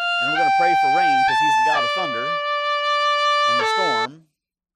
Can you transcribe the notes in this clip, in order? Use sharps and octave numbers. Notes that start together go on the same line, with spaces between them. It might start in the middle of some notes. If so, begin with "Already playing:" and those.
Already playing: F5
G5
A5
D5
A4